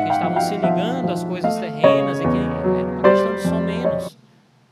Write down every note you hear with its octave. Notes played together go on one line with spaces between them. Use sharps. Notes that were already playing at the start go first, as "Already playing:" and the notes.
Already playing: G#2 E5 F#5
F5 G5
F3
F5 G5
F3 E5 F#5
F3
A3 D#5 F5
C#3 C#5 D#5
E2
F#3
G3 C5 D5
F2
C#5 D#5